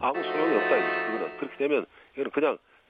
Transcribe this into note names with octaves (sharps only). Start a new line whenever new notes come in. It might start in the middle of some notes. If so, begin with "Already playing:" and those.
F3 A3 D#4 F#4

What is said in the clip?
아무 소용이 없다 이거죠. 그거는 그렇게 되면 이거는 그냥